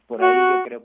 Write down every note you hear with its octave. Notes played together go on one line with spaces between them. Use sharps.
F#4